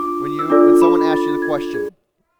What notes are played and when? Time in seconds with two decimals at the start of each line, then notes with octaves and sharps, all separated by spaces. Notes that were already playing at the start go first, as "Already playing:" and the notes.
Already playing: D4 F4 D6
0.39 E6
0.50 D4 F4 A4 D5 D6
0.82 B5
1.12 A6
1.42 G#6
1.74 G#4 G#6